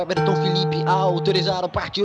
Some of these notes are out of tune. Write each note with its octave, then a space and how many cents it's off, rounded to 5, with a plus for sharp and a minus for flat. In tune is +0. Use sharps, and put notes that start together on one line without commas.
D#3 +0 A4 +45 G5 +0